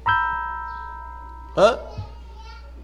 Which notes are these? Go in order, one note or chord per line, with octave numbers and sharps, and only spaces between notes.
A#5 B5 E6 G6